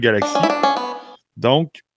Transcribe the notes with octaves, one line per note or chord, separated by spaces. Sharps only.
D4
C#4
E4
D4
C#4
B3